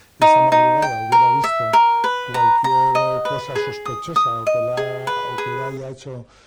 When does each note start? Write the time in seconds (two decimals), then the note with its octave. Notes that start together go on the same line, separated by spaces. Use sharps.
0.22 D#4
0.52 D#4
0.82 G5
1.12 A#4
1.44 E5
1.73 A#4
2.04 B4
2.34 A#5
2.64 A#5
2.95 D#5
3.25 B4
3.55 G#4
3.85 D#6
4.16 D#6
4.47 D#5
4.77 G#4
5.07 B4
5.38 G#4